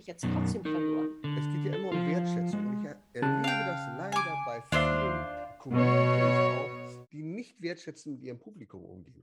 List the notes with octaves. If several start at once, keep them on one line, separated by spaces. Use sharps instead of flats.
F#2 B2 D#3
D#4 A#4
D3
A4
F3 F4
G#3
C#3 A5 F#6
F5 G5
G#5 D6
D#2 D4 F4 C5 E5
B2 C#5